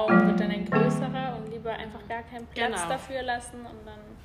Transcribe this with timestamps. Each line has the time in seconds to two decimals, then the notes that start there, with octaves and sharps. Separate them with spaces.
0.08 F3 F#3 G#3 A#3 F4
0.72 D#3 G3 A#3 C4 G#4 C#6